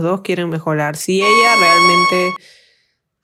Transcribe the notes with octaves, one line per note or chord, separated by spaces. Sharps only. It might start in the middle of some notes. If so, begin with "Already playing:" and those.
C#6